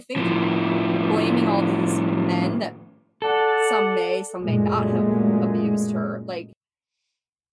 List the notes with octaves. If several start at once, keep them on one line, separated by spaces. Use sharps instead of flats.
A2 F3
A4 D5 F#5 A5
F#2 A#2 G#3 A3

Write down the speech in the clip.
think blaming all these men that some may, some may not have abused her, like